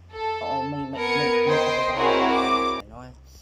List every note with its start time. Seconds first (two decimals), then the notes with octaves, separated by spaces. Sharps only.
0.11 A4
0.97 B3 A#4 G#6 C#7
1.47 C5 D#5 G5
1.95 C4 E4 F#4 G#4 A#4 C#5
2.31 D6